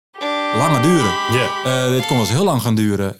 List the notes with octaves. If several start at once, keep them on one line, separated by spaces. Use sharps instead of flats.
D4 G4
G#3 B5
C#5
A4 F5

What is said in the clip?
langer duren. Ja. Eh, dit kon wel eens heel lang gaan duren.